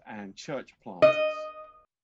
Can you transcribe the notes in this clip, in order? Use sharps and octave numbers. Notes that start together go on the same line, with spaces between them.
D#5